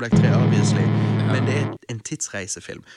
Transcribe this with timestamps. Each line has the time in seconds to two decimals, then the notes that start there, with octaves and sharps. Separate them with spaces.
0.12 A2 D3 E3 G#3